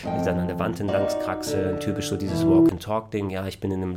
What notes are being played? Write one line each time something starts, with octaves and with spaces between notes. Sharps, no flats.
F2 D#5 G5
D#4 F4 F#4 C#5 D5
D3
B2 E3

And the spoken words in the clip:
dann an der Wand entlang kraxeln, typisch so dieses Walk-and-Talk-Ding, ja, ich bin in einem